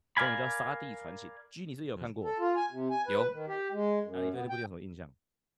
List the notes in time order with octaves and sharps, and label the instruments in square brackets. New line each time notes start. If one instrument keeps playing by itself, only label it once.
[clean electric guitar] A#4 D5 F5 G#5 B5
[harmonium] A4
F4
G#5
C3
G#5
B4
D#3
G4
G#3
F#2
B3
G5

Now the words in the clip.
中文叫《沙地传奇》，G 你是有看过？有。那你对那部电影有什么印象？